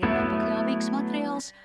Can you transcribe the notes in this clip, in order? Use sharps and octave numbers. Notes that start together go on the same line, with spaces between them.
F#3 A3 B3 E4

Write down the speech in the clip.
ir nepakļāvīgs materiāls,